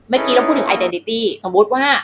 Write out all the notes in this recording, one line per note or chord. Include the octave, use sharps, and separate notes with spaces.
C#4 D#4 E4 G#4 A4 B4
A#3 F#4 D#5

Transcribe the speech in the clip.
เมื่อกี้เราพูดถึง identity สมมุติว่า